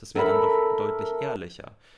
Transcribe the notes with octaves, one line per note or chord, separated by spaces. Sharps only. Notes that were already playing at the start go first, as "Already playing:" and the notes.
A4 A#4 E5 B5